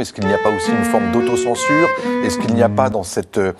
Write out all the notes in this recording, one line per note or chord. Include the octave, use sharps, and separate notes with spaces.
A4
A#3
F#4
C5
B3
G#2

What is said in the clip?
Est-ce qu'il n'y a pas aussi une forme d'autocensure? Est-ce qu'il n'y a pas dans, cette,